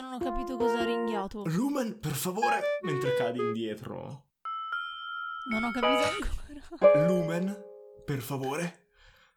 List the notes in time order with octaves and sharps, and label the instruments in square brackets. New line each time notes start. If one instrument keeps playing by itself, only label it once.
[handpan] F4
A#4
F4
[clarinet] G#5
D5
F#4
B4
G#4
[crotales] E6
F6
C#7
[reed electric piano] B4 D#5 G#5 [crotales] D#6 D7 F#7
[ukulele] G#4 C5 D5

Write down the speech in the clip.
non ho capito cosa ha ringhiato. Lumen, per favore, mentre cade indietro. Non ho capito ancora. Lumen, per favore.